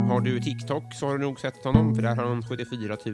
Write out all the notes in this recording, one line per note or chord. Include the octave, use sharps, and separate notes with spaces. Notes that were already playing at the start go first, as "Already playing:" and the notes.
Already playing: A#2 G3
A#2 A3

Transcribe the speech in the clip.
Har du TikTok så har du nog sett honom, för där har han 74